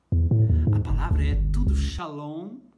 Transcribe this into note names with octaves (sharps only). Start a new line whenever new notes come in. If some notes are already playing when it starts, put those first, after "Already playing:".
E2
A2
D#2
G#2
F#1
D2
G1
C#2